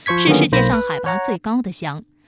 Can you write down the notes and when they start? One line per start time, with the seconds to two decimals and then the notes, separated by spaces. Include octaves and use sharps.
0.06 F3 C5 C#6 G#6 B6
0.27 D3 D#3 F#3 A#3 B3 C#4
0.52 B1 A#3 C5 B5 A#6
0.73 B4
1.06 C#5 F#5 A#5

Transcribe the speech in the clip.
是世界上海拔最高的乡。